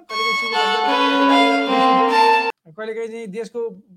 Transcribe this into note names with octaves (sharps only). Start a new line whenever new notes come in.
C#6
A4 F#5
C#4 B4
F5
A#3 C4
A#4 A5